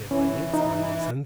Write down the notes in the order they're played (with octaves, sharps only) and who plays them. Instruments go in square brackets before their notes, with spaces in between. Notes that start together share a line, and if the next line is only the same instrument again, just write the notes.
[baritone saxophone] E3 [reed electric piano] C#4
[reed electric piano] D#4